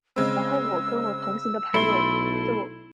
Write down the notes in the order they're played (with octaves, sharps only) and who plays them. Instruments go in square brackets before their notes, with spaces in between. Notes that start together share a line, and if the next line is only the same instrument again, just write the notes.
[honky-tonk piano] C#3 G#3 C4 [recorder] E6
[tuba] B1 [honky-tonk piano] A3 [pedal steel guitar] E4 C6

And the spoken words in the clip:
然后我跟我同行的朋友就